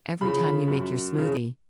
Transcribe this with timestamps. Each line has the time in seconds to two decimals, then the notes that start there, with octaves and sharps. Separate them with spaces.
0.21 C#3 F3 B5
0.68 F#2
1.14 C#3 F3